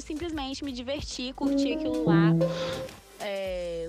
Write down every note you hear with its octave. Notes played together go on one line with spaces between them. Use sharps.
C#4
D#4
E3
C5